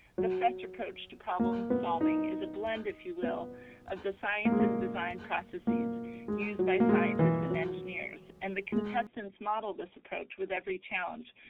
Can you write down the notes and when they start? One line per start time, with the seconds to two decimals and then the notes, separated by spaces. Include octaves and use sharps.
0.18 F#3
1.39 A#3
1.70 B3
2.01 D#4
3.23 B3
4.45 A#3
4.52 G#3
4.60 A#3
5.67 A#3
6.28 G#3
6.59 F#3
6.80 A#3
6.89 G#3
7.19 E3
7.50 F#3
8.72 G#3